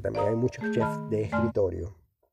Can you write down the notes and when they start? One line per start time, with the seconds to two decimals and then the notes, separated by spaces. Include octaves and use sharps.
0.15 D5 F5 A#5 D#6
0.61 A3 G#4 G6
0.78 D#3 D#5 A5 B5 F6
1.32 F#2 A3 D5 G#5 C6 F6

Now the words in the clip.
también hay muchos chefs de escritorio,